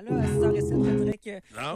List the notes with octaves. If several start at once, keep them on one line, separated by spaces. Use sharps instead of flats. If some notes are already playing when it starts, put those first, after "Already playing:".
F1 E2 C#3 E3 G#3 F#4 G#4
G#4
F4 G4
C2 B2 G#3 C4